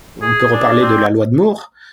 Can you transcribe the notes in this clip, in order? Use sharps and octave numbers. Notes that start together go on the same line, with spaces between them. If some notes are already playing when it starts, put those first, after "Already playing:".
G#4
D4
C4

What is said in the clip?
on peut reparler de la loi de Moore,